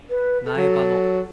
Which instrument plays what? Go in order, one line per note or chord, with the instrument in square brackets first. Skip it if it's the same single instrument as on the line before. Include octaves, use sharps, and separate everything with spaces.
[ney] B4
A4
[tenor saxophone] F#3